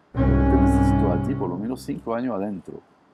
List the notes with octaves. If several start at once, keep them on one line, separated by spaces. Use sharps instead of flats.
C2 G#2 C#4